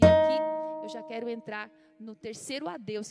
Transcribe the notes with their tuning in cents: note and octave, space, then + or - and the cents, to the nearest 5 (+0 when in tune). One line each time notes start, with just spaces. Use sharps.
D#4 +10